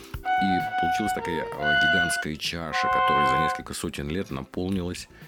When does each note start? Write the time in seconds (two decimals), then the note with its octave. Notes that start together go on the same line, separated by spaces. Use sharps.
0.25 F#5
0.69 F#5
1.21 A#4
1.61 F5 F#6
2.73 C5 F#5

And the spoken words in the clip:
И получилась такая э, гигантская чаша, которая за несколько сотен лет наполнилась,